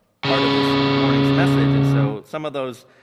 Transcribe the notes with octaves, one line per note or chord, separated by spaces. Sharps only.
C#3 B3